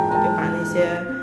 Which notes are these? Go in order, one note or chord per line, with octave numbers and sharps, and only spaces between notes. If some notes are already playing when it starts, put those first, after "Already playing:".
Already playing: G#2 E3 G#3 G5 A5 A#5
A#5
G#2 G5 A5
E3 G#3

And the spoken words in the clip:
就把那些